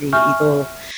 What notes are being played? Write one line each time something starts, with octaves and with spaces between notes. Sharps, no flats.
E5 G#5 C#6 F6 G6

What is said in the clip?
y, y, todo.